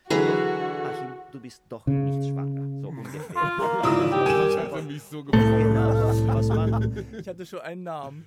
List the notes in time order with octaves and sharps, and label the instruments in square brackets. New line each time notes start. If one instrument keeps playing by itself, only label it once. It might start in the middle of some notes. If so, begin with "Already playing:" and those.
[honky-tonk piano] D3 E3 F#3 [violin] F#4 [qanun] G#4 B4 A#5
[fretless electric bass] C#3
[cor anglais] F4
[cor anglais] A#3 [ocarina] A#4
[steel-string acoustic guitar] G#2 C#3 D5 [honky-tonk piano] E4 D#6 E6 [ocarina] F4
[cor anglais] G4
[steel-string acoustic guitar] G3 [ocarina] A#4 [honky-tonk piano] G#5 E7
[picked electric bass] C2 A2 A3